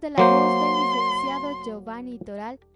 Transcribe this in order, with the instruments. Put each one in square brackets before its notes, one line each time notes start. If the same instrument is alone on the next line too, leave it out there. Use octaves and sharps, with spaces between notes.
[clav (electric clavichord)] F#3 A#3 C5 [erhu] C6